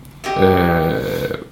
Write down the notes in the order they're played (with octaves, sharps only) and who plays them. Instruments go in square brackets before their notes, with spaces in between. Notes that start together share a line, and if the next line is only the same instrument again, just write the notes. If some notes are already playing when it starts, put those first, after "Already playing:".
[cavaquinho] G4 D#5 E5